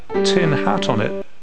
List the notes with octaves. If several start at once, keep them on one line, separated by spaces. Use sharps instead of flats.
A4
G3 G4
D4
G3